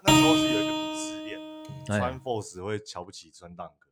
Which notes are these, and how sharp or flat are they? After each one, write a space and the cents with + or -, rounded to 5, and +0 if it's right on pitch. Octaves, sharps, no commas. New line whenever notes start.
D#4 -5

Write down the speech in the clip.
那那时候是有一个鄙视链 的，穿 Force 会瞧不起穿 Dunk。